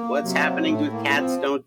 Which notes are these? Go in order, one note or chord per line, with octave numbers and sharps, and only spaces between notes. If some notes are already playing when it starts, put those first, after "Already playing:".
Already playing: A#3
C3 F#3
A2 A3
A#3
A#3
F3 C4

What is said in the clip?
What's happening with Cats Don't